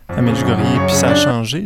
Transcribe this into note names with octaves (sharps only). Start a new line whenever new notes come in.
F2
C#3
F#2
C#3
F#2 C#5
C#3
D4